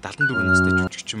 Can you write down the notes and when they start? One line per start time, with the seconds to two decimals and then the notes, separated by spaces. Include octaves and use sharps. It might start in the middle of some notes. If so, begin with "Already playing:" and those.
0.21 F#6
0.30 F#2 F6